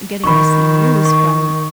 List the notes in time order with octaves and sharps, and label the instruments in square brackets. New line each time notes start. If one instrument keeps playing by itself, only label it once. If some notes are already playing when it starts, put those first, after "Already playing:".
[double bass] D#3 [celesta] B5 C#6
[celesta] C#6